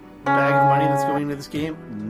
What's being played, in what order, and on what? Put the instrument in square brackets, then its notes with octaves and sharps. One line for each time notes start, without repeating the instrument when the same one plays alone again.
[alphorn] C#3 [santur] C#4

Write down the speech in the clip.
bag of money that's going into this game?